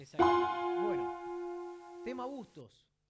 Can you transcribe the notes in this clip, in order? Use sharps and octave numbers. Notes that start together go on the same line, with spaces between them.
F4 F#5 G#5 C6